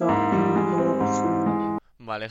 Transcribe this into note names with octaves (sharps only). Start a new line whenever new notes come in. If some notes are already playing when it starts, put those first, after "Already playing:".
Already playing: A#3 E4
G#2
G3
G#3
C4
G#2
E3
G#3